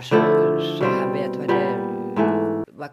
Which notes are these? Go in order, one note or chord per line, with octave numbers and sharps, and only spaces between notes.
D3 F3 A3 E4
B2 G3 C4
A#2 G3 B3
G#2 E3 A3